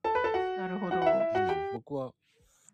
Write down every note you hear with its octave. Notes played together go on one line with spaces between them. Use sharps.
A4 A5
B4 B5
A4 A5
F#4 F#5
F#4 F#5
F#5
E4 E5
E4 E5
F#4 F#5
G4 G5